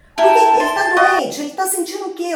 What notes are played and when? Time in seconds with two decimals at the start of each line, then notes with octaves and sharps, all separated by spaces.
0.18 E4 A#4 G5 A5
0.60 C6 A6
0.97 F#4 D#5 D#6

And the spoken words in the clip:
Porque ele está doente, ele está sentindo o quê?